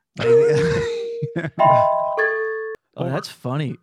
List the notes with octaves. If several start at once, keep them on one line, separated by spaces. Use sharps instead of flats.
A#4
D#5 E5 G5 B5 C6
A4 C#6 G#6 A6